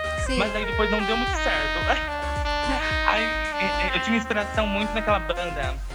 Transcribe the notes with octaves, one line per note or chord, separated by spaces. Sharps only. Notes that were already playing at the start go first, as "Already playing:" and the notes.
Already playing: D#5
C5
A#4
G4
D#4
D4
D4
D#4
D#4
D4
C4
C4
D4
D#4
F4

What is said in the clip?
Sim. Mas aí depois não deu muito certo. aí é, é, eu tinha inspiração muito naquela banda